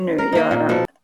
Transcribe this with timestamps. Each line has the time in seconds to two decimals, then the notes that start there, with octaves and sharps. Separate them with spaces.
0.18 A#4
0.32 A#3 D#4
0.51 A#2
0.69 B2 F3 A4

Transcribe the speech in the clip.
nu göra